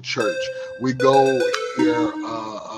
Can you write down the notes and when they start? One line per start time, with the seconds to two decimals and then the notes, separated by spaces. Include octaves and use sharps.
0.20 C5
1.00 B4
1.13 C5
1.26 C5
1.40 B4
1.53 A4
1.79 D#4